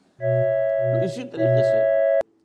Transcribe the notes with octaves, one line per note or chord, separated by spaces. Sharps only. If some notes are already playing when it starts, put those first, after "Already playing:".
B2 C#5 E5
B2
B2 C#5 E5